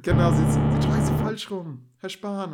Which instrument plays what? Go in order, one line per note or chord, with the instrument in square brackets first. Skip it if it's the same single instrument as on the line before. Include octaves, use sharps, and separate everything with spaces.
[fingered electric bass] D#1 A#2 D3 A3